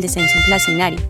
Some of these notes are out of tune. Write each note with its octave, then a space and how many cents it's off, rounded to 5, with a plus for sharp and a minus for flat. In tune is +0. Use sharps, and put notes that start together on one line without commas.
F5 +0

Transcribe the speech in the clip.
descenso inflacionario.